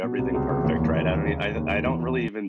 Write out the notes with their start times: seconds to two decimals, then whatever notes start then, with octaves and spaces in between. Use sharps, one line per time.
0.03 B2
0.19 C2 C3
0.34 C#2 C#3
0.49 C#2 C#3
0.59 E3
0.64 D#2 D#3
0.74 E2 E3
0.85 E2 E3
0.95 D#2 D#3
1.25 C#2 C#3
1.56 D#2 D#3
1.75 D#3
1.86 E2 E3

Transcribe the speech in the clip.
everything perfect, right? I don't I, I don't really even